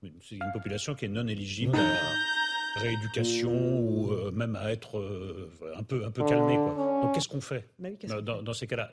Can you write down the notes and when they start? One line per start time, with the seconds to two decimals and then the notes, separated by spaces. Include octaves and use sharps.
0.41 F5
1.73 D#4 A#5 G6
3.18 A#2
6.21 D3
6.77 C#4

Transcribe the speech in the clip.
C'est une population qui est non éligible à rééducation ou euh, même à être euh, un peu un peu calmé quoi. Donc qu'est-ce qu'on fait bah dans, ces cas-là?